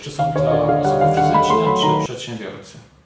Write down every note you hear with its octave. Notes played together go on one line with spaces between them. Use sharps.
D#2 F5
D#2 C#5
D#5
D3 D5
D3 F5
G3 F#5
D#2 F5
D3 F#5
D3 B5
A3 C6
F#3 B5
D#3 A#5